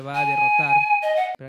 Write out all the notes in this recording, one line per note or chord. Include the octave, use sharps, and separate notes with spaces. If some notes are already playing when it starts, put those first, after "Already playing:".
G#5
D#5
F#5